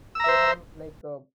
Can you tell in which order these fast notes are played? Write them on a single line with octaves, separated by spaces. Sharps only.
E6 A#5 E5 C5